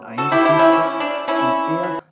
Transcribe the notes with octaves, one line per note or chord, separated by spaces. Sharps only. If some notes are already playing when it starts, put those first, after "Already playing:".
Already playing: C#3 F#3 B3
F#4 A4
E4 G4
E4 G4
C#4 E4
C#4
D4
C#4 E4
E3